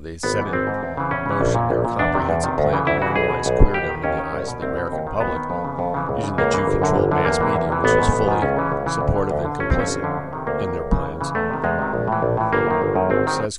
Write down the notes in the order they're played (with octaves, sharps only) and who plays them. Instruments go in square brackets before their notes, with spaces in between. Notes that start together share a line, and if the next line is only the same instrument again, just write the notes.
[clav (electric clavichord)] G#1 B3
G#2 E3
G#1 C4
G#2 E3
E2
C#3 E3
E2 C#4
C#3 E3
A#1
A#2
A#1
A#2
E2 D4
C3 D#3
E2
C3 D#3
D2
C#3 E3
D2 E4
C#3 E3 F#4
B1 G#4
B2
B1
B2
D#2 G4
D#3
D#2 C#4
D#3
C2
B2
C2 C4
B2
D#2
D#3
D#2 B3
D#3
F2
C#3 E3
F2
C#3 E3
C#2
C#3 E3
C#2 A#3
C#3 E3
G1
F#2 D3
G1
F#2 D3
E2 A#3
C3 E3
E2
C3 E3
A1 B3
G#2 D#3
A1
G#2 D#3
C#2 C#4
C#3 E3
C#2
C#3 E3
D2
D3
D2
D3
G1 C#4
F2 D3 C4
C#4
G1
F2 D3
D2
C3 D#3
D2 A#3
C3 D#3
C#2
C#3 E3
C#2
C#3 E3
E2 A3
C3 D#3
E2 G#3
C3 D#3
A#1
A2 E3
A#1
A2 E3
G1 A#3
F#2 D#3
G1
F#2 D#3
G#1 C4
D#3